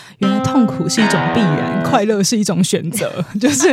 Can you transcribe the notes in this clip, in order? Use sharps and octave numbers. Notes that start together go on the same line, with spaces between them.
C4
E2 D#5 F#5 A#5